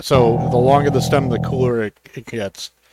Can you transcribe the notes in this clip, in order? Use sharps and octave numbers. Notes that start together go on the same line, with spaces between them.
E1 D#3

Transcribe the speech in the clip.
So the longer the stem, the cooler it, it gets,